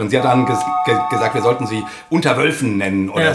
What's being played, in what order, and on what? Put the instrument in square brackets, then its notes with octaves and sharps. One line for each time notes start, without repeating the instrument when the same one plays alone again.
[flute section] F#5 A5 C#6 D#6